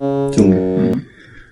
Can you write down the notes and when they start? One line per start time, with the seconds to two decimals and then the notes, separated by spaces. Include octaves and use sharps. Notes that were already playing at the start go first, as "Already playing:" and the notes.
Already playing: C#3
0.37 F#2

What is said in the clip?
chunga.